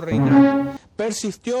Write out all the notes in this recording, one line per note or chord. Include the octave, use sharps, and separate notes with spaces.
A2
C#3
C3
C#4